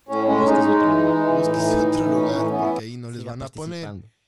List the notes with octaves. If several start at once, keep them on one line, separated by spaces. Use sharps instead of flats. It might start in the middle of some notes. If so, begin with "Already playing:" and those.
A2 C#4
G#3 C#4
G#3 D#4
G#3
E3
G#3
E3
A2
E3
A2
E3
A2 C#4
E3 C#4
E3 B3
E4